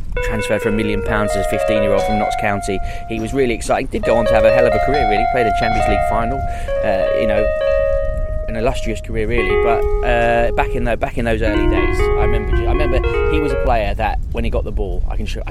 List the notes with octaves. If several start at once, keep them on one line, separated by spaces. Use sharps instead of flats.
B4
B4
A#4
A#4
D#5
D#5
F5
C#5
D#5
C#5
B4
F#5
F#5
F5
D#5
C#5
D#5
F5
F#5
F5
F5
F#5
F5
D#5
F5
C#5
D#5
D#5
C#5
D#5
C#5
D#5
F#4
G#4
D#4
F4
F#4
G#4
F#4
F4
F#4
F4
A#4
G#4
A#4
C#5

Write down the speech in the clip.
Transferred for a million pounds as a 15 year old from Notts County. He was really exciting. Did go on to have a hell of a career, really. Played a Champions League final. Uh, you know, an illustrious career, really. But uh, back in the, back in those early days, I remember. I remember he was a player that when he got the ball, I can I